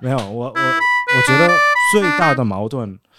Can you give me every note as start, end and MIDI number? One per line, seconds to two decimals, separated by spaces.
0.56 0.77 64
0.80 1.01 83
1.08 1.27 71
1.28 1.44 62
1.48 1.71 74
1.75 1.93 83
2.02 2.18 62
2.20 2.33 63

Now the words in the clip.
没有，我我我觉得最大的矛盾